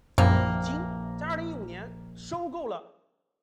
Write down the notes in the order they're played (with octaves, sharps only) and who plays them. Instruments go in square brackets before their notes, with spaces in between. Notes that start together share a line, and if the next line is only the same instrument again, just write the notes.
[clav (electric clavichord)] A#1 [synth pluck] F#2 [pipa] C3 E3 A#3